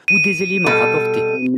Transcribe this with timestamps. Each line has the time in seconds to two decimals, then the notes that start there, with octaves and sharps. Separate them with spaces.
0.08 D#7
0.66 B2 G3 A4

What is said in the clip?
ou des éléments rapportés. Un